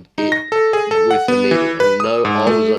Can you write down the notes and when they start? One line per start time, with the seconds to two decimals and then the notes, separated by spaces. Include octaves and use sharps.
0.18 D#4
0.32 A#6
0.52 A4
0.73 G#4
0.91 A4
1.11 F#5
1.28 B3
1.51 E3
1.80 B4
2.00 D#6
2.25 G#2
2.47 A3